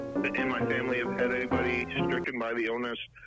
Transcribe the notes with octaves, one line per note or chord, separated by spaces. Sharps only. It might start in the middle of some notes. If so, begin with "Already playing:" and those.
Already playing: A#2 C#4
G3 D4
C4
A#2 A#3
B3
G3
B3
E2 C4
C#3 F3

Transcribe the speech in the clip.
in my family, have had anybody stricken by the illness.